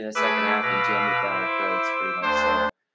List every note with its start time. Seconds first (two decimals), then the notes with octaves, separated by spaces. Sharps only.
0.16 A3 G#4 B4 D6 E6
0.63 B2 B4 F5 A#6
1.28 E4 C5
2.23 D2 D4 C5